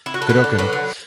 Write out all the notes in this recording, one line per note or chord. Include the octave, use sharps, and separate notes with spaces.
E4
F#4
A4
D3 B4
D4
F#3 B4
D3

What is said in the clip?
creo que no.